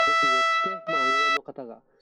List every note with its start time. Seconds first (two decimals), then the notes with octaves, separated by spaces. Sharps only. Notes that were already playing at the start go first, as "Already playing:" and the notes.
Already playing: E5
0.88 E5